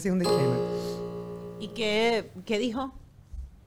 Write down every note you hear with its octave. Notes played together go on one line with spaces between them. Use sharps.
A#1 G#4